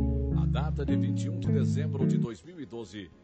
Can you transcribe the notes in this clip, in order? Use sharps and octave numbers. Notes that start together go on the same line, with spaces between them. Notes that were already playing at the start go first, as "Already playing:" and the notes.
Already playing: C#2 B2 A3 C#4 G#4
C#2 C#3 E3
A2 F#3 C#4
G#2 D#3 A3
D#3 F#3 A3